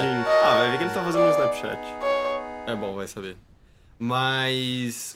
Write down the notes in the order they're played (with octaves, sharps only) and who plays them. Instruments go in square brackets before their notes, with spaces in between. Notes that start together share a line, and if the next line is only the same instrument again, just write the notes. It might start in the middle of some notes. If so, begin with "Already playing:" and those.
Already playing: [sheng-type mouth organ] F#4 A#4 C#5 F#5 A5
[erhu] D#5
[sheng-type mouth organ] B3 D#4 G#4 [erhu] D5
[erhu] C#5